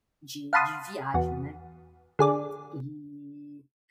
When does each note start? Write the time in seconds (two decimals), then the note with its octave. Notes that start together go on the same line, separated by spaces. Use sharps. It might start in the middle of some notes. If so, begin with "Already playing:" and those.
0.53 F5 F#5 A5 B5 C6 D#6
1.14 E2 F#4
2.19 D3 G#4 D5